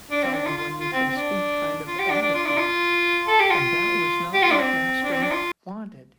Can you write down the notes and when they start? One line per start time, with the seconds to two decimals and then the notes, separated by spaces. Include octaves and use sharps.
0.10 D4
0.23 C4
0.33 D4
0.46 F4
0.57 F4
0.80 F4
0.93 C4
1.09 C4
1.16 D4
1.87 F4
1.99 G4
2.10 D4
2.22 D4
2.34 F4
2.46 D4
2.57 F4
3.27 A4
3.40 G4
3.51 F4
4.33 G4
4.43 F4
4.51 D4
4.59 C4
5.03 D4
5.12 C4
5.22 D4
5.31 F4